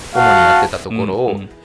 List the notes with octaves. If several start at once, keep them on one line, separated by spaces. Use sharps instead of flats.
F#4 F5 F#5 A5